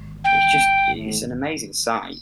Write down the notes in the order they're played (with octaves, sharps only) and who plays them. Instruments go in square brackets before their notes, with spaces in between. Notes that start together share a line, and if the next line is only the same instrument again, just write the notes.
[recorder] G5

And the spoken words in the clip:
It's just it's an amazing sight.